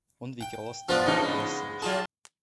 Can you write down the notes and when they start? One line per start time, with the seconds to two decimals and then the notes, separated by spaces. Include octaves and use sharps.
0.41 G5
0.89 F3 B3 D4 F4
1.06 C#3 E3 D4 D#4
1.21 G#3 B3
1.82 F#3 F4 G#4 A5